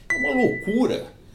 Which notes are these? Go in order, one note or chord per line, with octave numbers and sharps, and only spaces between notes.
B6